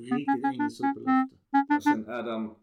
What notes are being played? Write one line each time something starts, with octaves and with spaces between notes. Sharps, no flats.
B3
C#4
C#4
D4
C#4
C4
C#4
D4
D4